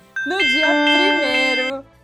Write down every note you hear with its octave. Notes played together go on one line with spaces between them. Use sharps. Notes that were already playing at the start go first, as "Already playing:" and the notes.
G6
C7 E7 G7
D4 G6
C7 E7 G7
G6
C7 E7 G7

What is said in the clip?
no dia primeiro